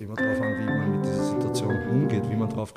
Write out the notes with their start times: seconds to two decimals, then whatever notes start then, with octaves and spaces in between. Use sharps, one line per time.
0.18 C4 A6
0.35 C4
0.43 A#6
0.52 C4
0.68 D3 A6
0.84 G3
1.01 C4
1.18 D4
1.36 B2
1.53 B2
1.69 A#3 G#6
1.87 G3
2.03 A#2
2.20 C#3
2.37 A3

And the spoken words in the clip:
immer darauf an, wie man mit dieser Situation umgeht, wie man darauf